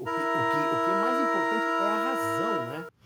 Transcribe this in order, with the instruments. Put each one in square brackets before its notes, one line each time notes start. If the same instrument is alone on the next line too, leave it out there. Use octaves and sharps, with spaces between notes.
[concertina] E4 A#4 A#5